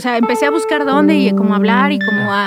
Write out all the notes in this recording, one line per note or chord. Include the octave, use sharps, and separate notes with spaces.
A4
G3
A6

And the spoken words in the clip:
sea, empecé a buscar dónde y cómo hablar y cómo ah.